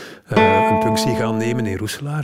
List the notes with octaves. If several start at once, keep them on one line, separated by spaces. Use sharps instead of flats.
A3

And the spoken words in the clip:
eh, een punctie gaan nemen in Roeselaar.